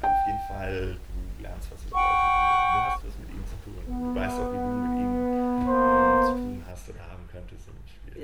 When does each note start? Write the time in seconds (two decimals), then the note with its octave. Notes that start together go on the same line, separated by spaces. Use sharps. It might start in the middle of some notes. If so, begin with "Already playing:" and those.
0.03 G5
1.94 F#5 G5 C#6
3.88 B3
5.67 A#3 C5